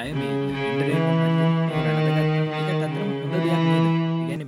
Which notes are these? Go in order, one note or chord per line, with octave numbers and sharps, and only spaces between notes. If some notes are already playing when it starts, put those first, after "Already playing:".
C#3
C#3
E3
D#3
D#3
C#3
E3